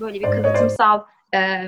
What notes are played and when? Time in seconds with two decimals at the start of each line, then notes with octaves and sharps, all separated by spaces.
0.23 G#2 C5 D5
0.44 C#5 D#5
0.54 C5 D5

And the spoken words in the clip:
Böyle bir kalıtımsal e,